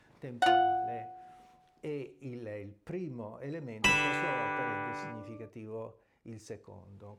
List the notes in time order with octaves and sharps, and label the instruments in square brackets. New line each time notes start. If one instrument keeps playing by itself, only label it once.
[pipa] F4 F#5
[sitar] D3 [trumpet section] G4 B4 [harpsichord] B5 [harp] E7